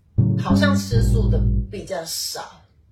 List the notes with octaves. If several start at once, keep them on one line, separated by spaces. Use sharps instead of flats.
A2 C#3 E3 F#3
G2 G3 C#4
A1 G2 A#2